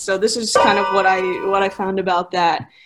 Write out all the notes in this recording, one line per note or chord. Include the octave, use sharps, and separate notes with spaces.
B4 C#5 A#5 D6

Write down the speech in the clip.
So this is kind of what I what I found about that.